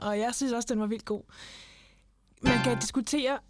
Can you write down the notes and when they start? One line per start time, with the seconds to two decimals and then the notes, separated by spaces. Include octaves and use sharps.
2.46 C3 F#3 F4 G5 A5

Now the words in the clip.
og jeg synes også, den var vildt god. Man kan diskutere,